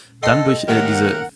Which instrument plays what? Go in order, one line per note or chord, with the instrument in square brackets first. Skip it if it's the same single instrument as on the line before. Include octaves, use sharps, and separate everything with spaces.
[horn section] A4 [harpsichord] D#5 G5 C6
[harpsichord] D#2 A2 G5 [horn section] A#4 F#5